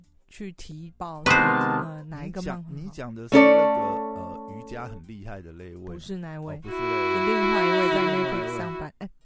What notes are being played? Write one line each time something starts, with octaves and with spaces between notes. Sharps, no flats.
C3 D#3 G#3 B3 B4 C5 A5
A3 C#4 A4 D5
E4 F#4